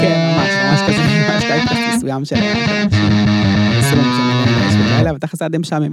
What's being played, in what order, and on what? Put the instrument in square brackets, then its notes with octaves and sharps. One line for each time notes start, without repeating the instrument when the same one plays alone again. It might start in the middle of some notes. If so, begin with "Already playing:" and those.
Already playing: [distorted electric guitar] E3
G3
G#3
A#3
G#3
A#3
B3
B3
A#3
A#3
G#3
A#3
G#3
G#2
G#2
G#2
G2
G#2
A#2
C#3
B2
A#2
G2
G#2
A#2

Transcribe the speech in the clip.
כן, ממש, ממש כזה, ממש טייפקאסט מסוים של, של אנשים. אז עשו לנו שם מלא על האש וכאלה, אבל תכל'ס זה היה די משעמם.